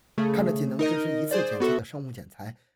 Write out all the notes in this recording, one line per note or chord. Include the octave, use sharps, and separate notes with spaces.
C#3 A3 G#4
D#4 A#4 D#5
G#4 C5 D5
B3 F#4 A4 E5